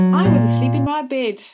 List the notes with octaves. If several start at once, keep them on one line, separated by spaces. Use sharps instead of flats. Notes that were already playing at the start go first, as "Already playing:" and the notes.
Already playing: F#3
A#2